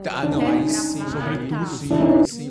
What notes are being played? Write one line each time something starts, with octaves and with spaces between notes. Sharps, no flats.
D4
C#4 D#4
D4 E4
C#4 D#4